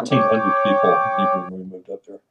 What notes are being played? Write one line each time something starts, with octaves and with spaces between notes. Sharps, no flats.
C#5 G5 D6